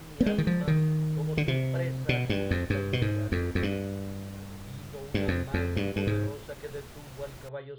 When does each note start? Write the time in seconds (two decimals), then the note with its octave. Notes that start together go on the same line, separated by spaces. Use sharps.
0.21 B3
0.26 G#3
0.38 D#3
0.47 F3
0.68 D#3
1.37 D3
1.48 C3
2.09 B2
2.29 G2
2.51 F2
2.70 G2
2.93 B2
3.02 G#2
3.32 F2
3.55 F2
3.63 G2
5.14 G2
5.28 F2
5.54 F2
5.77 G2
5.96 G2
6.07 G#2